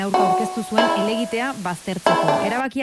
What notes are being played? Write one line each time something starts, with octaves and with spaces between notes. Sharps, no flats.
F#4
E4
E4
D4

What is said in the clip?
aurka aurkeztu zuen elegitea baztertzeko. Erabaki